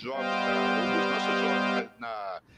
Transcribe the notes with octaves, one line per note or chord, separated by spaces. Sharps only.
G3 B3 C5 D#5 F5 G5